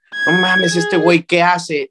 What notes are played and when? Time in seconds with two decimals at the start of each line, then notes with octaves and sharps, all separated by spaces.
0.15 G#6
0.73 G#4